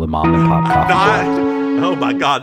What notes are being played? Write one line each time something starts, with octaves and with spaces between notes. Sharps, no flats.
E3 A#5 D#6
C#4 F#5 B5
A4